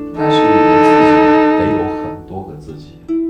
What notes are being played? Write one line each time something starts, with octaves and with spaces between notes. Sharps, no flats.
D#4 A4